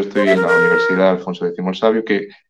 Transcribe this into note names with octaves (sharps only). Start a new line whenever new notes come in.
C5
E5
A#4
A#4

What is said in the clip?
estoy en la Universidad Alfonso X Sabio, que